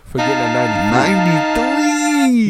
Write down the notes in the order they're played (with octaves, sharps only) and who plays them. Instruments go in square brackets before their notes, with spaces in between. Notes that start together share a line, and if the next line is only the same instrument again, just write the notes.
[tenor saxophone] D#4 [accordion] F5 A5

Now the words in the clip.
for getting that 93. 93.